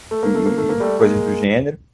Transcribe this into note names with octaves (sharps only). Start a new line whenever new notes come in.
A3
A#3
A3
A#3
A3
A#3
G3 A3
G#3 A#3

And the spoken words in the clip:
e, coisas do gênero.